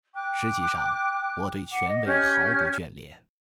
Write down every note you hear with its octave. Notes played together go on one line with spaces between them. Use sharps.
G5 D6 F#6
F#5 D6
D#5
C#4 G4 F6 G6